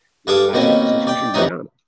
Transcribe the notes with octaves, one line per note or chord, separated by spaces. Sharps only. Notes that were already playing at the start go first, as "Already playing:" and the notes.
G2 G#4 A4 F5 D6
B2 D#3 A#3 C4 C#4
D5 G5
F2 A2 C3 E3 C#4 D#4